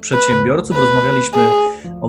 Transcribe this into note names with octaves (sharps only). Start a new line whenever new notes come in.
B4
B4
G#4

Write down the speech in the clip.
Przedsiębiorców. Rozmawialiśmy o